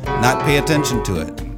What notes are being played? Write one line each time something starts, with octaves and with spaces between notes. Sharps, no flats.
C#3 F#4
A3
C#3
C#3
C#3
C#3